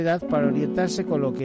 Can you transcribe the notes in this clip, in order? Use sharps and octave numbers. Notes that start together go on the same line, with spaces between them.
C#4
B3
A3
F#3 B3
F#3 B3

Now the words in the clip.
edad para orientarse con lo que